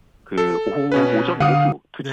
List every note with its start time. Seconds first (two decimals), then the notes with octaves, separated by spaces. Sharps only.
0.38 A4
0.92 B2 C#4 B4
1.40 D3 F5 F#5 D#6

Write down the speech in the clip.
그 오후 오전 오후 두 네.